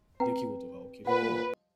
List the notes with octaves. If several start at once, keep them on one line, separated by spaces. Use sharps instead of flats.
C4 B4 G5
A#2 B4 F#5